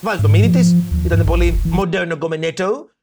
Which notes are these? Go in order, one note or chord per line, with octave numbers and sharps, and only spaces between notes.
G#2
F3
D#2
G2
A1
F#1
E3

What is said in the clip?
Βάζει το μήνυ της, ήταν πολύ μοντέρνο κομμενέτο